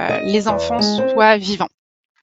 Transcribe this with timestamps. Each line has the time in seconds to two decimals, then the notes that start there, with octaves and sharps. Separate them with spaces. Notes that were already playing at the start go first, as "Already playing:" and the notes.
0.09 D#5
0.49 E2
0.79 G#3
0.98 C4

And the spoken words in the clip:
les enfants soient vivants.